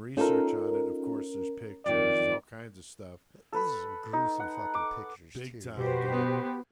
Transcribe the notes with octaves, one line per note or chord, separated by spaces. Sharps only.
C#4 D#4 F4 A4 A#4
F2 D#3 D5
A4 B4 B5
D#4
F#5
D6
B2 F#4 G4 B4 C5
B3